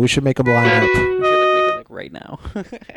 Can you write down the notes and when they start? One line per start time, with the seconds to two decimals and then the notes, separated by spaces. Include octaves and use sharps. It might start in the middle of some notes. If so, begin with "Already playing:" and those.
0.47 B4
0.65 F#4 C#5 F5
0.82 F#4
1.22 D#5